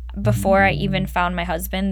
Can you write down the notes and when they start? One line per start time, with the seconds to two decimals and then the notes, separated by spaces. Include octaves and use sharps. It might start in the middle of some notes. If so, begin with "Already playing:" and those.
0.24 A#2
0.35 G2
0.46 A3
0.58 G2
0.69 D3